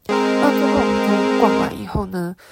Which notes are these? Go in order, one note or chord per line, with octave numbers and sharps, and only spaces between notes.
G#3 C4 A#4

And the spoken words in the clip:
那最后我们这边逛完以后呢，